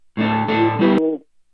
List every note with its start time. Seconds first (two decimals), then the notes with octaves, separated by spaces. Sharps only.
0.17 A2 A3 D4 A4
0.48 A2 A3 D4 A4
0.79 G3 B3 G4 B4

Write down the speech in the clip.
aqui do,